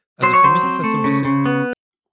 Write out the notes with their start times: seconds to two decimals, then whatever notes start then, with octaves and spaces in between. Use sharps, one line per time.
0.22 F#3 C5
0.33 C#5
0.43 F#3 C5
0.63 C4
0.84 A3
1.04 C#3
1.25 C#3
1.46 B3